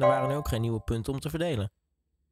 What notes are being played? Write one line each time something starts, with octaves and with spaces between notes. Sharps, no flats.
D5 F5 G5 C6